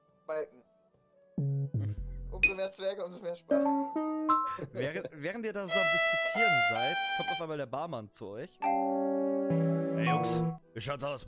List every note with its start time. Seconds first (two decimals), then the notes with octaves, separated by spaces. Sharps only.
1.38 C#3
1.74 G#2
1.98 F1
2.43 D#7
3.51 C#4 D5
3.66 A5
3.96 D#4
4.29 C6 E6
5.69 E5
6.37 F5
6.77 G5
8.62 G3 C#4 F5 G5 A5
9.50 E3
10.06 A#2 F#5 C#6 D#7